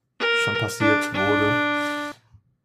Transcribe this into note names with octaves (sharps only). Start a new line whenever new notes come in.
A#4
D4
D4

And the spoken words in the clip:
schon passiert wurde.